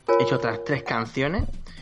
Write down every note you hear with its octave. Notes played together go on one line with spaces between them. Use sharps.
F4 A#4 C#5 G#5
F#5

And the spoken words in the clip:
hecho otras tres canciones.